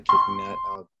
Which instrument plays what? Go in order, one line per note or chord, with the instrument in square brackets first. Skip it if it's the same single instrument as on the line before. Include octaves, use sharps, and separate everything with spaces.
[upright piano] C6